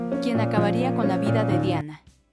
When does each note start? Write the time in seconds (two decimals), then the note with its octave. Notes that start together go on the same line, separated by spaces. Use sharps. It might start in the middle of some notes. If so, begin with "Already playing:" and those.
Already playing: F3 A#3
0.12 C#4
0.35 A#2
0.57 F3
0.81 A#3
1.03 C#4
1.26 A#2
1.49 D#2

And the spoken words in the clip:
quien acabaría con la vida de Diana.